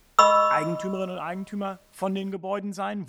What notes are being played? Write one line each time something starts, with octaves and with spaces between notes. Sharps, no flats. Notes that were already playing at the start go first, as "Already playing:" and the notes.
D#5 B5 C#6 E6